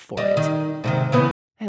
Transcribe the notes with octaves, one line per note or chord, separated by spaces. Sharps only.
G3 D#5
D#3
G#2 C3 D#3
C#3 E3 B3